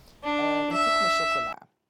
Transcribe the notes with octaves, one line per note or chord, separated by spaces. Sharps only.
D4
E5